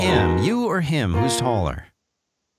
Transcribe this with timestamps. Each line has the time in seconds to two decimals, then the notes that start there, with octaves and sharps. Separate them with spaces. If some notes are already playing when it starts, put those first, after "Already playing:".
0.05 B2 G#3 D#4 F#4 A#4
1.14 A#3 F4 A#4